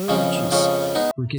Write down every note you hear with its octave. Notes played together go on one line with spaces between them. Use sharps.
F2 C#3 F3 G#3 C#4
F2 C#3 F3 G#3 C#4
G#3 B3 D#4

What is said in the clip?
antes, porque